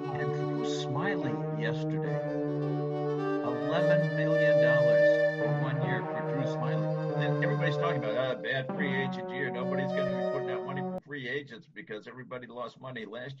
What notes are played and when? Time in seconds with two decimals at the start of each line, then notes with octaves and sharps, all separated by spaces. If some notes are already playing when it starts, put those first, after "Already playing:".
Already playing: D3 F#4
1.21 D#3
2.04 D3 D5
2.26 C5
2.46 F#4
2.60 G4
2.68 F#4
2.89 F#4
3.06 A4
3.17 G4
3.45 D#5
3.53 D5
3.61 D#5
3.73 D#3 D5
4.01 D5
4.29 D5
5.41 D3
5.62 D#3
5.83 F#3
6.04 D#3
6.25 D5
6.38 C5
6.49 A#4
6.61 C5
7.09 D3
8.69 G3
8.76 F#3
9.61 D5
9.89 D#5
10.05 D5
10.16 D#5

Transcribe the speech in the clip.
Um, And Drew Smyly yesterday, eleven million dollars for one year for Drew Smyly. And everybody's talking about uh, bad free agent year. Nobody's going to be putting out money for free agents because everybody lost money last